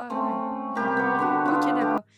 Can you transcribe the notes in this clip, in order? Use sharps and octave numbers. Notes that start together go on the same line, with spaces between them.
A3 C4 C#4
C3 G3 G4 A#4
B3 C#6
D3 D4 F#4
B3 F4
A3 G4